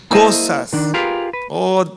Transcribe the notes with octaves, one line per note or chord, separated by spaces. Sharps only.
A#3 E4 C5 D5 D#5 A5
D#3 D4
F4 G4 G#4 A#4 B4 F5
B4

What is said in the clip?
cosas, oh,